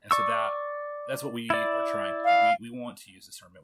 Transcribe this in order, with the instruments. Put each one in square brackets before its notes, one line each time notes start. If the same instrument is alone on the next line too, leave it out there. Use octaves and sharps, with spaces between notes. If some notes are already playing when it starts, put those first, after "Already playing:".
[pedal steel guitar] D5 C#6 E6
E4 D5
[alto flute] F5